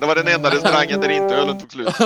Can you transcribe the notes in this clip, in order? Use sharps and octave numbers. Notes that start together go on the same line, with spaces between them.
D3
E3
G3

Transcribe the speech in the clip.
Det var den enda restaurangen där inte ölen tog slut.